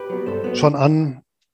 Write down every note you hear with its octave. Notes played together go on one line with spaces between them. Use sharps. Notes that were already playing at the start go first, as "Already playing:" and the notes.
Already playing: G4 B4
F#3 B3
G2 A4 C5
F#3 B3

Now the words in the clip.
schon an